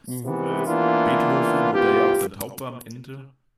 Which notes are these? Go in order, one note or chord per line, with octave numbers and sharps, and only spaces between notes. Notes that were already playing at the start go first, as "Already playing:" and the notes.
C3 D#3 E3 G#3 B3
E3 A#3 B3 D4 F4
C2 B3 F4 G4